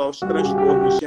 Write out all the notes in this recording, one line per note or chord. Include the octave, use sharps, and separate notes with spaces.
G3 F#4
G#4
C#3 G4
G4
C#3 F#4
G4